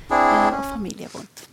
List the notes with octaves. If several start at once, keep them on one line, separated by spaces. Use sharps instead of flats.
C4 D4 E4 G#4
C#4